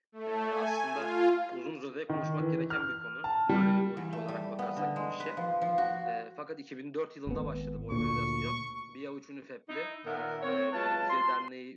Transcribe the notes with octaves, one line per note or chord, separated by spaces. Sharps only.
A3
G#5
F4
D#3
E3
F6
A5
G3
E2
A3
G3
B3
D3
G#3
B4
F3
F3
F#4
G#1 B3
D2 A#2 C#6
D#4 E4
A#2 D#3 B3 A#4 E5 F#5
C4 C#5
F#3 G#3 F4 B4 A5
C6